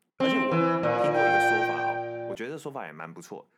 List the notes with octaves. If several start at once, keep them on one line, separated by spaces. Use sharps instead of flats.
C4
E3
A#2
G5